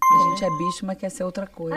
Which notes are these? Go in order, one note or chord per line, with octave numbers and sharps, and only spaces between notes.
C6